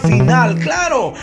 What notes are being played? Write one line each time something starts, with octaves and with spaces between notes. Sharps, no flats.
E3
B2
C3
E3